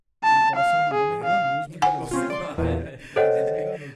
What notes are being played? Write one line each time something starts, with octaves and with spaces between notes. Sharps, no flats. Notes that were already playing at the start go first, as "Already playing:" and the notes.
A5
F5
G#4
F5
F#5 G#5
C4 C#4 F4
D5 C6
E2 A#2
A4 C5 C#5 D#5 F#5 G5